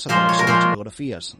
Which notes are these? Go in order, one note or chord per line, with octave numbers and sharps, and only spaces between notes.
A#2 F3 G#3 C5
C#5
A#4
A#2 F3 G#3 C5